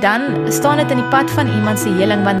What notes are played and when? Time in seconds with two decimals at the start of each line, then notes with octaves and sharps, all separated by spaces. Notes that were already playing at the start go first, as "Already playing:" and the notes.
Already playing: B3
0.10 F#4
0.28 D3 E3
0.45 E3
0.61 C3 B3
0.78 B3
0.95 B2 B4
1.12 E3
1.29 A2 E3
1.46 B3
1.63 B2 B4
1.81 E3
1.97 A2 E3
2.14 F#4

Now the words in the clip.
dan staan dit in die pad van iemand se heling want